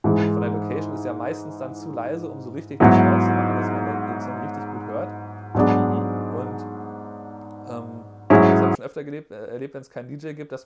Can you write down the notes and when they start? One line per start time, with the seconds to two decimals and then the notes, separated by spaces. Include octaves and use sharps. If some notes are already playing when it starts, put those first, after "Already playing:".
0.04 G#2 E3 G#3
2.80 G#2 F#3 B3 E4
5.55 G#2 F#3 B3 D4 G#4
8.30 G#2 F#3 C#4 E4 G#4